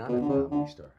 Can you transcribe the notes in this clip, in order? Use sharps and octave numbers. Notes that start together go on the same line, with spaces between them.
B2
D3
C#3
D3